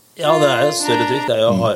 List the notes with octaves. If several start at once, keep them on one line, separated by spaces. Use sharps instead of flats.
F4
D4 A#5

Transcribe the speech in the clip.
Ja, det er jo et større trykk. Det er jo mm.